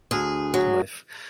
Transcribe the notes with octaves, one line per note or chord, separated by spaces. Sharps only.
D2 G#4
F#3